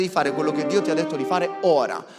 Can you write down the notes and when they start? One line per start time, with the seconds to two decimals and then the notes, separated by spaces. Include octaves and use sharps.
0.17 D3 G3 C4
0.49 D4
0.81 D#4
1.13 G4